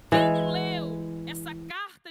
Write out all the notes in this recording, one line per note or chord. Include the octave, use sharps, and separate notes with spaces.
E3 G#3